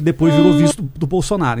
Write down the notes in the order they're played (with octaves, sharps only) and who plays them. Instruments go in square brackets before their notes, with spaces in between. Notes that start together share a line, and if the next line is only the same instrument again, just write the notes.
[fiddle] D4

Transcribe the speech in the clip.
depois virou visto do Bolsonaro.